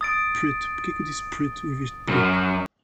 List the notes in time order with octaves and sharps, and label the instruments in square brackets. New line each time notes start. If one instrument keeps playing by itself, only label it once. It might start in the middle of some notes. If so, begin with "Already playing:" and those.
[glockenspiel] D#6 A6 D7
[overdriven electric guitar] F#2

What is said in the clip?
Preto. Porquê que eu disse preto em vez de preto?